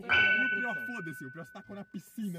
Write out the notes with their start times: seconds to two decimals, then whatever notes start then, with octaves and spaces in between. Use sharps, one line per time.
0.09 F#6 G6 C#7 D7 E7 F#7